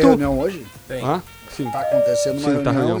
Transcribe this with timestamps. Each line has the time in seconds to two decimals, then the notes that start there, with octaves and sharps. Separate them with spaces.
1.65 G#5
1.74 F5
1.83 D#5
1.92 D5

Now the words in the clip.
Tem reunião hoje? Hã? Sim. Tá acontecendo Sim, uma tá reunião, reunião.